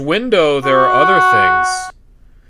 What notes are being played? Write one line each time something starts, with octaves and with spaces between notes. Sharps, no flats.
F#4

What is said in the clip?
window, there are other things